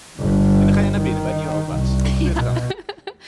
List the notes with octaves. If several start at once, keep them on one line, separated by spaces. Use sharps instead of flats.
G1
D#3
C2
B2